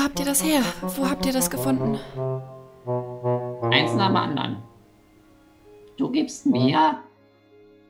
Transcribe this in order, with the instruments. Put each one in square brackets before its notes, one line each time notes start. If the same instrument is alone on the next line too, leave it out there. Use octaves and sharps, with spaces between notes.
[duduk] F3
F#3
F3
F#3
F#3
F#3
F3
B2
C3
C3
C#3
C3
B2
B2
A#2
B2
A#2
B2
C3